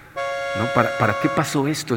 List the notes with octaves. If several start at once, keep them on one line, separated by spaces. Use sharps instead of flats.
C#5 F5 C#6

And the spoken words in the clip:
¿No? ¿Para, ¿Para qué pasó esto?